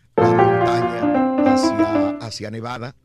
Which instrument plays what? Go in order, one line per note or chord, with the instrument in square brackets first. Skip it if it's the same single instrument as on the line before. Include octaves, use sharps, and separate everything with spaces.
[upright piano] A#2 F3 A4
G4
F4
F4
D4
C4
D4
C4
E4
E4
D4